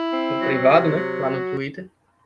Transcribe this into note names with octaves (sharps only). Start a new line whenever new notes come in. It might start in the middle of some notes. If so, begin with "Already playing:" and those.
Already playing: E4
C4
F#3
C3
F#3
F#4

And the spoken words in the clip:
no privado, né? Lá no Twitter.